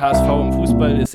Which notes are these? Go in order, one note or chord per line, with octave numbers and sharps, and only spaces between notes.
F5
C2 E5
C2
A#2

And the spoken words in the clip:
HSV im Fußball ist